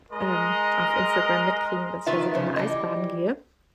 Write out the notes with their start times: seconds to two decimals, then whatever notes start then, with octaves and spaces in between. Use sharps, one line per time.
0.12 G#3 A#4 D#5 A#5 C6
2.06 D#3 F4 B4 E5
2.35 C#3
2.56 E3 G3 D#5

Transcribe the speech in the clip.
ähm, auf Instagram mitkriegen, dass ich ja so gerne Eisbaden gehe,